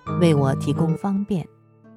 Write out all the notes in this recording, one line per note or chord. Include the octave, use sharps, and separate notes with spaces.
G2 D#3 G#3 D6
D#3 G3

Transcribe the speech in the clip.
为我提供方便，